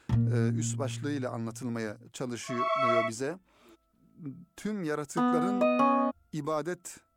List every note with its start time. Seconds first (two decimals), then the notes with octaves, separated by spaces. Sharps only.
0.09 A#2 A#3
2.41 E5 C#6
5.17 B3
5.61 D#5
5.79 C#4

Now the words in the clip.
e, üst başlığıyla anlatılmaya çalışılıyor bize. Tüm yaratıkların ibadet